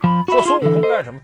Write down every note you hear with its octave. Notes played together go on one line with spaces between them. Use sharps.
F3 B5
F#4 E5 B5
F4 G#4 C6
D3 E3 A4
C5 D#5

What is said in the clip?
说孙悟空干什么？